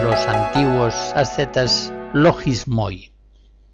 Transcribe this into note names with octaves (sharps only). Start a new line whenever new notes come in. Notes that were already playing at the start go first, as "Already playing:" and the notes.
Already playing: B2 A3 C#5 E5
E5 G#5
E5 G#5
F#5 A5
B2 F#3 A3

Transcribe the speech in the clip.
los antiguos ascetas logismoi.